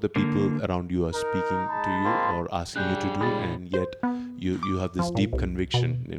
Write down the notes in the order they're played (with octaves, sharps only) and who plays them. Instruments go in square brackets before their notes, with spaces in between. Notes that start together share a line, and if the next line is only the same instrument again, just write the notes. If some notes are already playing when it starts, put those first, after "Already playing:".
[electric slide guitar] D3 A#3
[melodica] D#4 [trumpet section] A#4
[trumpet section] G#3 A5 B5
[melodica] A#3 C4 F4
[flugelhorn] G3 [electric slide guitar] D4 G#4 [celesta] F#6 G6
[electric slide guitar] A#2 D#4 F4 [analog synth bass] G#3 [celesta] B5 A6
[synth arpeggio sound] C5
B3
D6
F3
A#2
C2
B2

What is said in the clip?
the people around you are speaking to you or asking you to do, and yet you you have this deep conviction, you